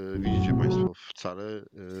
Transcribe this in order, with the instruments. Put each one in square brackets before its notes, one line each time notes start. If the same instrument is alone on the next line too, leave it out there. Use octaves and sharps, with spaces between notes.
[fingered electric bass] G2
[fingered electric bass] F#2 A2 [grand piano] F#4
[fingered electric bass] A2 C3
[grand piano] F#3